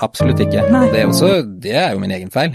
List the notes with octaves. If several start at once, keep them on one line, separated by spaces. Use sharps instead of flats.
F#2 D#3 G#3 D5
D5
C#5
C5
A#2 F3 A3 C#4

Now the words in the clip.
Absolutt ikke. Det, også, det, er jo min egen feil.